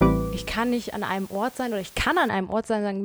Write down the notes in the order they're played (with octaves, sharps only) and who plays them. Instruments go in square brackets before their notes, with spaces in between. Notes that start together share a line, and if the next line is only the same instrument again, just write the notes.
[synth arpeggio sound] A1 E3 G3 C4 B4 D6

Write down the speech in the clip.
ich kann nicht an einem Ort sein oder ich kann an einem Ort sein, sagen